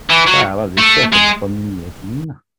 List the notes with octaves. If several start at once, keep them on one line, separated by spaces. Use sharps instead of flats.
E3
F#3
A3
G#3